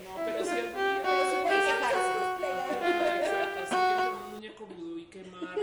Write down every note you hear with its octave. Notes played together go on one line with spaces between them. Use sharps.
E4
F4
G4
F#4
G4
F#4
F#4
F4
G4
F#4